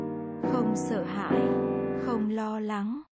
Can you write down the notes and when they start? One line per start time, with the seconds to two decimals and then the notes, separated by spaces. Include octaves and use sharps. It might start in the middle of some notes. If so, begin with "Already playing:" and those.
Already playing: G2 D#3 G3 A#3
0.43 F#2 D#3 F#3 B3
1.30 F2 D3 G3 B3 D4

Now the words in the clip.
Không sợ hãi, không lo lắng,